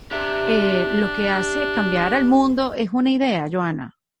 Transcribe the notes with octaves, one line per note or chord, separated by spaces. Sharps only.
D4 G4 E5